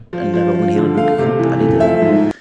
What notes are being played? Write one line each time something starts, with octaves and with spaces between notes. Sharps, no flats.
F3
F3
F3
D3
A3 F5
C3
E3
A3
F3 E5
G#2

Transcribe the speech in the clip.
en we hebben ook een hele leuke groep. Allee, de,